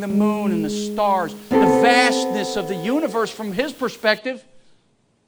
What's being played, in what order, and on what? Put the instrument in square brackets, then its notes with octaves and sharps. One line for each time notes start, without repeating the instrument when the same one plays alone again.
[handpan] G#3
[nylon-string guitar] B3 C4 G4 A4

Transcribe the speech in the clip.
the moon and the stars, the vastness of the universe from his perspective.